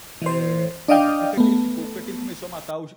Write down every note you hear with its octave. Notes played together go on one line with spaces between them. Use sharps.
E3 C5
D4 D5 D#5 F5 G5
A3 B3